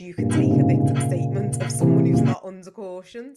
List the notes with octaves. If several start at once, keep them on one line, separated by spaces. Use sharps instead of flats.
G2 A#2
G#2 C3
A#2 C#3
C3 E3
A#2 C#3